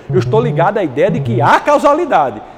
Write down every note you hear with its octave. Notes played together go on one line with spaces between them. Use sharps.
C#3
A#2
B2
C#3
D3
E3
C#3
A#2
B2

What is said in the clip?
Eu estou ligado à ideia de que há causalidade.